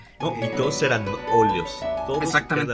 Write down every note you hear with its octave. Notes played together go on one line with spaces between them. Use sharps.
B2 G#5
C#5
F#3 B3 D4
B4
B2 C#5
B4
F#3 B3 D4
A4
B2 B4
C#5
F#3 B3 D4 E5
G#5
B2 G#5
F#5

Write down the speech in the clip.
No, Eh, y todos eran óleos. Todos Exactamente.